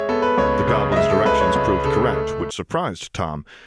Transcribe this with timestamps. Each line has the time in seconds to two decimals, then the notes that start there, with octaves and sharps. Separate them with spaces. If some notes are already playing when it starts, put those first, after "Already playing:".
Already playing: G#3 C#5 E5
0.09 B3 A4
0.22 B4
0.37 C#2 C#5
0.67 C#3
0.92 D#5
0.96 G#3 E5
1.11 A4
1.25 C#2 B4
1.41 C#5
1.55 C#2
1.84 C#3 A4
2.14 A3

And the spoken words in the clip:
The goblin's directions proved correct, which surprised Tom,